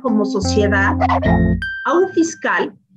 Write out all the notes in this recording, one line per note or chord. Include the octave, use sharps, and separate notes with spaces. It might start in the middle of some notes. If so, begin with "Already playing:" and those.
C4
F2 C4
A1 F2 F3 A3 A#6
G6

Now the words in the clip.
como sociedad a un fiscal